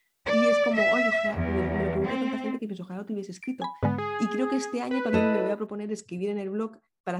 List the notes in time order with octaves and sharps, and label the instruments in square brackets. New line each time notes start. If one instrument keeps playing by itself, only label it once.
[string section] D5
E5
E2
C4
[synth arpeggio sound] D7
G#5 B5
[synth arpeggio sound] G#2 D3 G#3 [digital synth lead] B3
[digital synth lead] G#4
B4
[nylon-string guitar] E4 A4 D#5